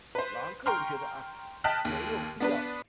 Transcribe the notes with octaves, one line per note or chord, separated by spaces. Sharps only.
B4 C5
G5 A#5 C6 C#6 F6
D#5 G5 A5 F6 F#6 B6
D#2
B3 D4 B4